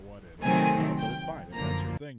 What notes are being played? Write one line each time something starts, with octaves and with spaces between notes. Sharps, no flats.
C3 D#3 F#3 A3 C4 G#5
G5
F#2 D3 F3 A#3 A#5